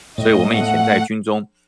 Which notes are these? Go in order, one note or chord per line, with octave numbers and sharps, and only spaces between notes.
A2 D#5
A3 F#5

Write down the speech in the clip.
所以我们以前在军中，